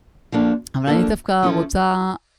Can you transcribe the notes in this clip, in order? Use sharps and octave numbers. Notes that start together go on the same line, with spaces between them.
F3 A#3 D4 A4
F3 A#3 D4 A4
F3 C#4 E4 A4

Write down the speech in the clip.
אבל אני דווקא רוצה